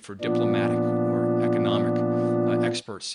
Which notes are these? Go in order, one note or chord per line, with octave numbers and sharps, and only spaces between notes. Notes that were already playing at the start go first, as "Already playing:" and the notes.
A#2 F3 B3 D4